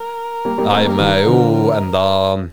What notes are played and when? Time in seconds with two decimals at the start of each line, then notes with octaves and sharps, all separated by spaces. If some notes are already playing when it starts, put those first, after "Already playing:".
Already playing: A#4
0.45 G3 A#3
0.58 G3 A#3
0.72 A3 C4
0.86 G3 A#3
0.99 D#3 G3
1.26 D3 F3
1.53 A#4